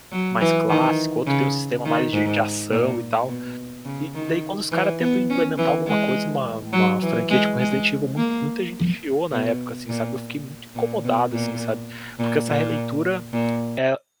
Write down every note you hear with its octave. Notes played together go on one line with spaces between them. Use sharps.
F#3
E3
D#3
C#3
D#3
G#2
A#2
B2
C#3
D#3
E3
B3
C#4
E3
G#3
F#3
E3
G#3
G#3
A#3
B2
A#2
A#2
B2
A#2
A#2
A#2
A#2